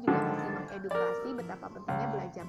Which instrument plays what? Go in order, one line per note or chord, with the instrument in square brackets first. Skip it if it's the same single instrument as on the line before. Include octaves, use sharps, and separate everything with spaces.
[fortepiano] G#2 D3 D#3 F3
A#4 D5
C#2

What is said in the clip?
juga masih mengedukasi betapa pentingnya belajar